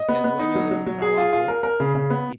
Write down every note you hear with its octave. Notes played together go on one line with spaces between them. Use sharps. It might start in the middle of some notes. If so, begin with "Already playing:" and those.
Already playing: D#5
B3
B3
D#4
F#3
F#3
F#3
G#4
F4
F4
A#4
A#4
C#3
C#3
B3